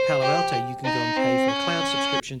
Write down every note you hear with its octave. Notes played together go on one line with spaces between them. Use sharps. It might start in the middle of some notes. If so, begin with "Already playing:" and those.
Already playing: C5
G4
D#4
C4
C#4